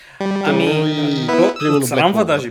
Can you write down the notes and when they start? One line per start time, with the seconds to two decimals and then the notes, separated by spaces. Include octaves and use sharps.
0.20 G3
0.67 D#3
1.28 B3 E4 B4
1.56 D#6 E6